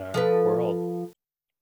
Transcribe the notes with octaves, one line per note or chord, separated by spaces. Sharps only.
F3 A4 B4